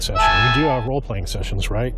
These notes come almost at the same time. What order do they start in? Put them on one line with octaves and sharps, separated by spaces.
E5 A5 G#5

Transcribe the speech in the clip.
session, you do have role playing sessions, right?